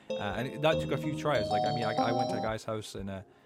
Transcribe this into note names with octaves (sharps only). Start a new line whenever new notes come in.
A3 C5
A3
D#2 C5
D#4
D#2 D#5
F#5
D3 D#5
F#5
C4 G5
G5
F#3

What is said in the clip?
Uh, and that took a few tries. Like, I mean, I, I went to a guy's house in a,